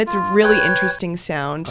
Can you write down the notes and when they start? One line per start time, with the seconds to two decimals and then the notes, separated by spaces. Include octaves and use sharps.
0.07 F4
0.44 B4 C#5 G5